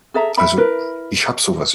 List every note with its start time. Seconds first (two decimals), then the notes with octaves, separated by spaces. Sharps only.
0.14 G#4 A4 E5 A#5
0.37 E5 B5
0.58 E4 A#4 B4